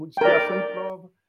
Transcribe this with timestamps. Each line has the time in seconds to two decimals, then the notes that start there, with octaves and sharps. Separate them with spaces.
0.17 G5
0.21 A#4
0.25 D5